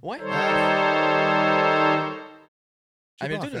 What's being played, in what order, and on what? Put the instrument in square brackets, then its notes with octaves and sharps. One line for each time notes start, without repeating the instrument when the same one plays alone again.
[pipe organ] D#3 G3 D#4 A4 C5 C#5